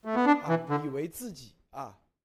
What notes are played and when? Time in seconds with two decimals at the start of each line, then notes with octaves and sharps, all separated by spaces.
0.05 A3
0.15 B3
0.26 D4
0.48 E3
0.69 D3